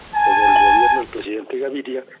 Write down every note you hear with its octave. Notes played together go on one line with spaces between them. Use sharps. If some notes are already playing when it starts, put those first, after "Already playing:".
G#5 A5